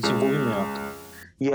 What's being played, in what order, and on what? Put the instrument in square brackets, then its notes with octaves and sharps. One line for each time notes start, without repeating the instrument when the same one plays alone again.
[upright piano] C#2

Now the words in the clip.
desenvolvimento. E